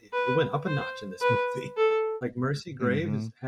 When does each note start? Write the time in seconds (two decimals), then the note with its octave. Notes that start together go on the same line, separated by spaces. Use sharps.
0.13 B4
0.68 C5
1.22 B4
1.77 A4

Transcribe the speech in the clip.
It went up a notch in this movie. Like Mercy Graves Mm-hmm.